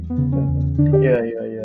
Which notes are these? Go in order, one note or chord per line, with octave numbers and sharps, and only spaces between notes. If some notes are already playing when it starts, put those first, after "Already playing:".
Already playing: E2
B3
C#3
C#4
E2
D3 D4
G4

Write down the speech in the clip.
Iya iya iya.